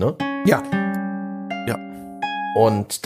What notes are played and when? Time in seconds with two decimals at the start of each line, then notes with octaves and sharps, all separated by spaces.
0.20 C#4
0.72 G3
1.50 F5
2.22 G#5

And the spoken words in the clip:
ne? Ja, und